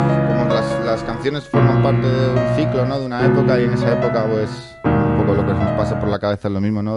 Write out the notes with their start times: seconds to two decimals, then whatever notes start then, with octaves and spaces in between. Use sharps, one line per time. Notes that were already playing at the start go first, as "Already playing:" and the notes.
Already playing: C#2 C#3 E3
0.09 D#5
0.30 D#5
0.50 C#5
0.70 C#5
1.53 B1 A#2
2.36 D#5
3.20 C#2 B2
3.82 C#5
3.92 D#5
4.02 E5
4.84 E1 D#2 D#3
5.60 E5
5.67 D#5